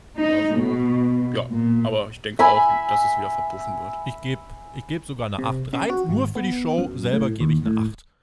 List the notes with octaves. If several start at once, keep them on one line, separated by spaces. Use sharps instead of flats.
D#4
B2
A#2
E5 G#5 B5
C3
C#3
F#4
G#1
B3
F#2
A2
D#2
A2